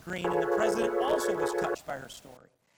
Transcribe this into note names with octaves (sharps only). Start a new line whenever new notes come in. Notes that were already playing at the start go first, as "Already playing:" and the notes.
F4 G#4 A4 B4 C#5